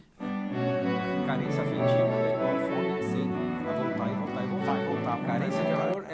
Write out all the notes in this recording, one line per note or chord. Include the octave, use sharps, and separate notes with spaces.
G3 B3 D4
B2 A3 C#4 F#4 C#5
A2 F#3 C#4 F#4 B4
D3 G3 B3
C#3 E3 A3 D4 A4
B2 A3 E4 G4 C#5
A3 E4 A4 C#5
G3 C#4 E4 B4
F#3 C#4 F#4 A4
A2 F#3 B3
E3 B3 D4 F#4
A3 E4 B4
A2 G3 D4
A2 G3 B3 F#4
A2 G3 C#4 F#4 A4
A2 E3 B3 D4
C#3 F#3 A3
E3 A3 D4 G4 C#5